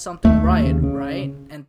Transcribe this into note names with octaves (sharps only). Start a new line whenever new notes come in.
D#2 A3
D#2
C#3
C#3